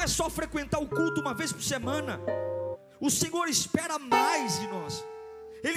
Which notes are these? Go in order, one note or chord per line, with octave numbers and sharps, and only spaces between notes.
A1
C#3 G#4 B5 F6
G2 F3 F#4 C5 D#5
G#3 D5 D#5 A#5
G4 A4 F#5 G#5 A#5